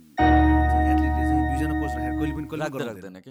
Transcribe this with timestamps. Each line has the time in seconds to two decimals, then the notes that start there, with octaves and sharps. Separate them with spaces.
0.17 D2 A#2 D#4 F#5 A#6